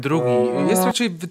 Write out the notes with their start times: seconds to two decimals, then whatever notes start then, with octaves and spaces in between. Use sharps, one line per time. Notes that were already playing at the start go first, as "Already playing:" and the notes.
0.12 B2
0.53 F#3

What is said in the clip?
drugi jest raczej